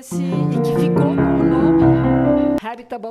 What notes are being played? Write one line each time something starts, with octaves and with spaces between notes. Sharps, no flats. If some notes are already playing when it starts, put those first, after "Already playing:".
F3
D3
A#3
F3
C#3
C#2
E3
E3
C2
C4
D4